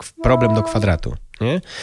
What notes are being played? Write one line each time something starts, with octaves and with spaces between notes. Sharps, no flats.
E4